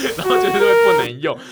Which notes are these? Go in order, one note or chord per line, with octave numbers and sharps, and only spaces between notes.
F#4
A#4